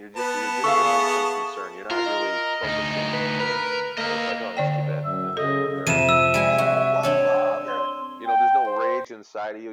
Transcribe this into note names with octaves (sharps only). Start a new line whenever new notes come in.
B3 B4 A5
G#4 A4 E5 F5 C#6
F4 A#4
D#5
D2 D#4
B4
A#4 B4
A#3 D#5 F5
D3 D5 G5
F#2 E5
C#3 A4 D#5
F2 C3 F3 E5 D#7 E7
E6
G3 G#3 G#5
F#4
C4 D4 A4 C#5
C6
G5
C5